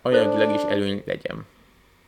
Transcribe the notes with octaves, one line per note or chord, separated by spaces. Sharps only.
D4 A4 C5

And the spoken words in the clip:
anyagilag is előny legyen.